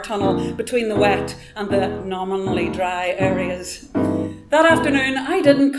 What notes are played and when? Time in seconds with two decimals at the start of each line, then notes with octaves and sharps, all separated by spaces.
0.20 F2 D3 F3 A#3
0.95 E2 C3 E3 G#3 B3
1.70 E2 B2 G#3
2.45 F1 D#2 D#3 G3
3.20 D#2 C#3 F#3
3.95 G2 E3 A3 C4 D#4
4.70 E2 C3 E3 A3 C4
5.45 C#3 E3